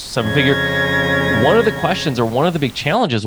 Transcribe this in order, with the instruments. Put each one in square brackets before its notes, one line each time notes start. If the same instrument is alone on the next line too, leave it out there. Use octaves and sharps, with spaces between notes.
[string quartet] F2 C#3 C#4 G#6 A#6